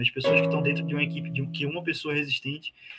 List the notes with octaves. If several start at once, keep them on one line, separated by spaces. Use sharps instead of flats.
E3 C#4 D#4 A#4 B4 C#5